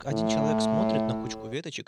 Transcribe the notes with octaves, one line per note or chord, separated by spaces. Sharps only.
A2